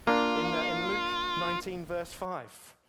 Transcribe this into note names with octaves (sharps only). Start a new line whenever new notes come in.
A#3 D4 F4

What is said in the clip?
In, uh, in Luke 19, verse 5,